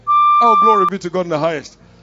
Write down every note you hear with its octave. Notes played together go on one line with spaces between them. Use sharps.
D6